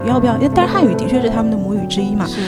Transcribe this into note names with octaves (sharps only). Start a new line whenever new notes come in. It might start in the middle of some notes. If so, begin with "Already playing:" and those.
Already playing: G2 C5
C3
C3
A3
B4
A3 C5
B4
C2 A4
C5
B2 F#5
E5
E2 D5
D3
F#3 G5
B3 F#5
A2